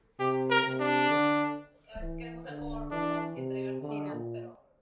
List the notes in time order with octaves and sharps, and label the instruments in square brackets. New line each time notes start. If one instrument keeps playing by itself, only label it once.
[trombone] C3 [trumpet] G4
[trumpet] A#4
[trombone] C3
[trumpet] D4
[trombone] D3
E3
D3
[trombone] E3 [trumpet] D4
[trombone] C3
D3
A#2